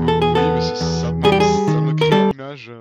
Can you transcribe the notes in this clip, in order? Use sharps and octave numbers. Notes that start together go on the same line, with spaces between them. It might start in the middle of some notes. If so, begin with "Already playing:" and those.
Already playing: E2
A4
G#4
B3 A4
E2
G3 G#4
G4
G#4
D#3
A#4
G3 A4